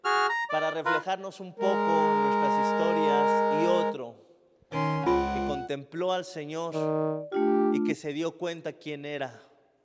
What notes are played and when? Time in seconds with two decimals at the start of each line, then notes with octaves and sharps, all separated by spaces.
0.05 F#4 G#4 F6
0.29 A#5
0.50 D5
0.85 F4 A#4 B4
1.58 G#3 A#4
4.72 D#3 C#4 C6
5.07 C#2 C4 F4 F#5
6.73 D#3 D5
7.32 A3 D4 F4 G4